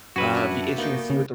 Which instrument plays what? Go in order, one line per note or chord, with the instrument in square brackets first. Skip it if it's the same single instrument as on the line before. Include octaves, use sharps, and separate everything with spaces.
[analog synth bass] F#2 [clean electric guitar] F#4 B4 [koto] G#4
[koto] G3 D4 E4
G4 A4
[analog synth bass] A#3 [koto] B3 D#4 G5
[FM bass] C#3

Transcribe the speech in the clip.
uh, be interesting to see what the